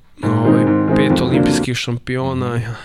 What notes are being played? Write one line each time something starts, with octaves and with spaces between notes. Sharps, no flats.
G#2
D#3 G#3 C4 D#4
G#2
D#3 G#3 C4 D#4
F2
D3 F#3 A#3 D4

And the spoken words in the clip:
ovaj pet olimpijskih šampiona, mm